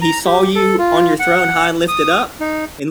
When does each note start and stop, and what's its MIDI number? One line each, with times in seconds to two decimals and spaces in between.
0.02 0.19 82
0.26 0.49 67
0.55 0.76 69
0.78 1.13 65
1.19 1.67 78
1.88 2.22 87
2.40 2.65 63